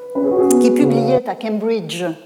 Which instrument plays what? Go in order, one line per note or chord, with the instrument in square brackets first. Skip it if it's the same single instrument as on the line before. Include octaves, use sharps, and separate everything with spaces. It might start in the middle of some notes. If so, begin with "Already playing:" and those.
Already playing: [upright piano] B4
[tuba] C#4 [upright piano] B4
[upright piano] G#4
F#4
G#4
[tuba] B3
C#3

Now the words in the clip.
qui publiait à Cambridge,